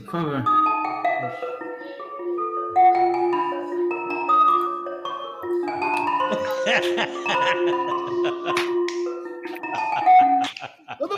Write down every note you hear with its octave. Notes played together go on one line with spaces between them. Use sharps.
G#4
D#4
D#4 D#6
D#4 A5
G#4 G5
E4 F5
B4
B4
E4
E4
G#4
F4
A4
C#5
F4 F#5
F4 G5
F4 G#5
D4 B5
C#5
F4
A#4 A#5
D4 A#5
C#5 D#6
F4 D6
C#5
C#5
C#5 C#6
A#4
F4
D4 G#5
G4 A5
A#5
D4
B5
C5 C6
C5
C5
F4
C#4
G#4
A#5
C5 B5
F4
C#4 B5
G#4 C6
F4
G#4
F4 C6
F4
F4
B4
E4
E4
E4 A#5
A5
E4
G#5
E4 F#5
C#4